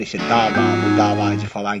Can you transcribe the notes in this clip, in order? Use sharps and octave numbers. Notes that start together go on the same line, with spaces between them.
F#3 A3 D4
G#2 B3 D#4 F4 G#5